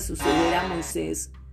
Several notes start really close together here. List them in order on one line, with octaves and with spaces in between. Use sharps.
F#2 C#3 A#3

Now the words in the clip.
suceder a Moisés,